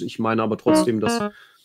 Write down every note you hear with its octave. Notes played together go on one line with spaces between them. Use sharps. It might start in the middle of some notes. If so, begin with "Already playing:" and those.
F#3 D#4
A#3
G#3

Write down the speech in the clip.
Ich meine aber trotzdem, dass